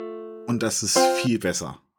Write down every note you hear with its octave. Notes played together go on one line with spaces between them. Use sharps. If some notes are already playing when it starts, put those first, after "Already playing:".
Already playing: A3 F4
C4 F4 C5